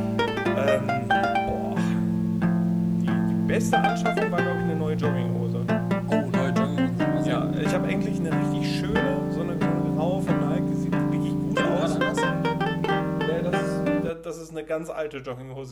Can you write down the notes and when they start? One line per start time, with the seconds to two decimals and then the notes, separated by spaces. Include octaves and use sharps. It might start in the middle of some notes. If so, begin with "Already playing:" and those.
Already playing: A2 G3
0.19 A#4
0.28 A4
0.37 G4
0.45 A2 G3 F4
0.68 D#5
0.89 F5
1.11 A2 G3 G5
1.23 F5
1.35 G5
1.76 A2 F3
2.42 A2 F3
3.08 A2 F3
3.73 A2 G5
3.76 F3
3.84 G5
3.89 F5
4.06 F5
4.17 G4
4.22 A4
4.38 A#2 F3 G4
5.03 A#2 F3
5.68 A#2 F3 A3
5.91 G3
6.12 A3
6.34 A#2 F3 G3
6.56 A3
6.78 C4
7.00 F2 D3 G3 D#4
7.65 F2 D3 G3
8.31 F2 D3 G3
8.95 F2 D3 G3 A4
9.61 F2 D3 G3
10.27 F2 D3 G3
10.92 F2 D3 G3
11.57 F2 D3 G3 C5
12.01 C5
12.17 A#4
12.23 F2 D#3 G3 C5
12.45 A#4
12.61 G4
12.66 A4
12.84 A4
12.88 F2 D#3 G3 G4
13.21 A4
13.53 F2 D#3 G3 G4
13.86 D4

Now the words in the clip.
Ähm, boah. Die, die beste Anschaffung war, glaube ich, eine neue Jogginghose. Oh, neue Jogginghosen sind immer sehr Ja, gut. ich habe eigentlich eine richtig schöne, so eine, so eine graue von Nike, die sieht wirklich gut die aus. gerade anders? Nee, das ist, das, ist eine ganz alte Jogginghose.